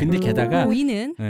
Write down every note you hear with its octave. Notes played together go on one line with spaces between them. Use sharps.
F#3
A3
F4
C4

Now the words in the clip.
근데 게다가 보이는 네.